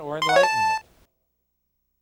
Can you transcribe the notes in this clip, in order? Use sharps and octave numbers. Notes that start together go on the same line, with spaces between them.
C6
F#5
C#5
A5